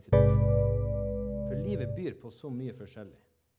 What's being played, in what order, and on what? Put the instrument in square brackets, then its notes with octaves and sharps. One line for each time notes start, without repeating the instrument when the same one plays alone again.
[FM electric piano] A#1 G#2 C3 G#3 B4 D5